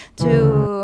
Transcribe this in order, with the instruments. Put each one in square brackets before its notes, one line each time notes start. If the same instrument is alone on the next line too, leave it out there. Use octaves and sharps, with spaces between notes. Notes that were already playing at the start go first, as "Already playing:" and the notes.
[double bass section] D2 C#3 E3